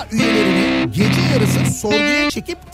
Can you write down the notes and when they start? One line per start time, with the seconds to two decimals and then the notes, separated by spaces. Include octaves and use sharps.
0.19 C4 E4
1.00 F#2 C3
1.91 D4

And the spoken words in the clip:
üyelerini gece yarısı sorguya çekip